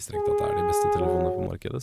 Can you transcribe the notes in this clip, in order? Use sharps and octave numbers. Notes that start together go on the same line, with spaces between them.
G#4
F#3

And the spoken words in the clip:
strengt tatt er de beste telefonene på markedet.